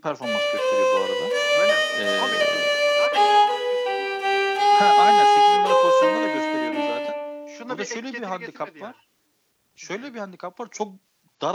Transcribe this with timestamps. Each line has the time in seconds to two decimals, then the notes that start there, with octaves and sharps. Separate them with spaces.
0.24 D5
0.61 C5
0.96 B4
1.33 D5
1.69 D#5
2.05 D#5
2.41 D5
3.14 G#4
3.50 B4
3.86 G4
4.22 G4
4.58 G#4
5.67 C5
6.02 D#4
6.74 D4